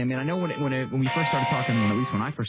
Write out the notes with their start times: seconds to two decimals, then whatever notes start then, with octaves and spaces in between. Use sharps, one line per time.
0.13 A4
1.06 C#2 C4 F5 A#5
1.75 G4 C#6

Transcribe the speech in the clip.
I mean, I know when it, when it, when we first started talking, when at least when I first